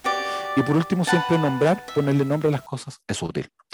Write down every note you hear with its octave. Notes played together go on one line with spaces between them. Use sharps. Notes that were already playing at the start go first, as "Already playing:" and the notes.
F#4 G4 D5
B4 F#5 A5
E5